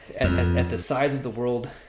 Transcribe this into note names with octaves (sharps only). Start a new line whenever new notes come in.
F2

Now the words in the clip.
at, at, at the size of the world